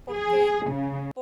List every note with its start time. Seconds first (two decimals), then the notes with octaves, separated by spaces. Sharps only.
0.11 G#4
0.68 C#3